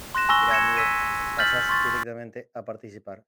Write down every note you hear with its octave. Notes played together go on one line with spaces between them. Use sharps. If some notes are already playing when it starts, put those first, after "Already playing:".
C6 F#6 A#6 E7
G#5 A#5 C#6 E6 A#6 G7
G#6 A#6 C#7 E7
E6 B6 D#7
F6 G6 A6 B6 F#7
C6 C#6 A6